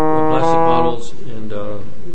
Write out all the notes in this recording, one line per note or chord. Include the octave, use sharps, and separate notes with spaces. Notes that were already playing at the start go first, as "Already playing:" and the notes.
Already playing: D#3
E3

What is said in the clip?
uh, plastic bottles and, and,